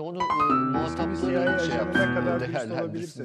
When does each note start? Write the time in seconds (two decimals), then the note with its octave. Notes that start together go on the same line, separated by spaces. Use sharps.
0.20 B5
0.30 C6
0.40 D#6
0.49 C3 E6
0.74 E2
0.98 E2
1.23 C3
1.47 E2 F#6
1.71 E2
1.95 B2 G6
2.19 E2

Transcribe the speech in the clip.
onu e, muhatapları şey yapsın, ne kadar değerlendirsin